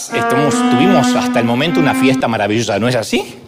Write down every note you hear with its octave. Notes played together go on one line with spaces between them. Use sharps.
A#3
B3
C4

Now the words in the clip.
Estamos, tuvimos hasta el momento una fiesta maravillosa, ¿no es así?